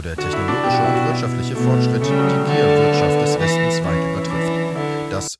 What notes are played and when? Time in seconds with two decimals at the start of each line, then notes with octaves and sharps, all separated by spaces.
0.18 D3 F#4
0.33 E4
0.48 D4
0.64 B2 G4
0.74 F#4
0.84 E4
0.94 F#4
1.10 E4
1.55 B2 A3
2.01 C#3 A3
2.10 G3
2.19 F#3
2.27 G3
2.46 D3 A3
2.87 A3
2.92 B3
3.39 E3
3.85 E3 C#4
4.17 E4
4.30 E3 D4
4.75 D3 E4